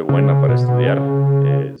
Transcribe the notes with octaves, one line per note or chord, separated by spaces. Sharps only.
C#3
B2
B2
C#3